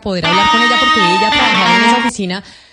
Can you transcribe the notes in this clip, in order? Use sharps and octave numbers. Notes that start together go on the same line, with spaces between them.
D4
D#4 A#5
A5
D4
A#3
C4
A3
A#3 A#5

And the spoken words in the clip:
poder hablar con ella porque ella ha trabajado en esa oficina